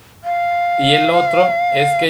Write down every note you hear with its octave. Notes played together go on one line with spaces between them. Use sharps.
F5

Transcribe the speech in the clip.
Y el otro es que